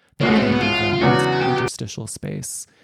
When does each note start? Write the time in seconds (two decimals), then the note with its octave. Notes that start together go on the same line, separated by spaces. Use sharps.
0.21 C2 B2 G#3 A#3 C#4
0.30 A3
0.37 C4
0.41 B3
0.51 B3
0.61 F4
0.93 F4
1.01 E2 C#3 F#3 B3 D4 F#4
1.42 G4